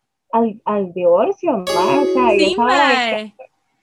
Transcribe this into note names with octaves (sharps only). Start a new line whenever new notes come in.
E4 F#4 G#4 C#5 D#5